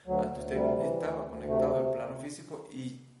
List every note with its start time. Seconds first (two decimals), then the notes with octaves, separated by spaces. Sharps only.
0.07 D2 F#3
0.31 D2
0.54 C3 G3
0.78 E3
1.01 D2
1.25 D2
1.48 C3 A3